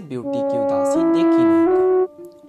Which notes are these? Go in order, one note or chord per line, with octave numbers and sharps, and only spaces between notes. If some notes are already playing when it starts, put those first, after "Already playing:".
C#4
E4
F#4